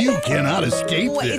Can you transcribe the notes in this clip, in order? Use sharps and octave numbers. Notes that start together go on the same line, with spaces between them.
C#5
D5
D#5
G2 D5 E5
E3
C#5 D#5
G#3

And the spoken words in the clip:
You cannot escape Well, this.